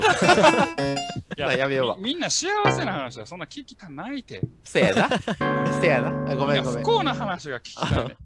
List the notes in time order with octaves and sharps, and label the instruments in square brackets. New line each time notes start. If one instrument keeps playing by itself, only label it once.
[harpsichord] D4
E4
C#3
F5
[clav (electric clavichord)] C2 C3 E4 G4 G5
[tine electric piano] D2 D3 B3 C#5 C6 G6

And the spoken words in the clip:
か。いややめようわみみんな幸せな話はそんな聞きたないて。せやな。せやな。あごめんごめん。みんな不幸な話が聞きたいね。